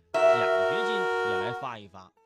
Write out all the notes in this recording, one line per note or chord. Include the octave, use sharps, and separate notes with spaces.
F#4 A#4 E5